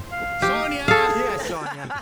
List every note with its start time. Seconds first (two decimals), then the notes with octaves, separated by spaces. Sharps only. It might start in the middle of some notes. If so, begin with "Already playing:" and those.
0.12 F5
0.42 G4
0.88 G#4 A4 F5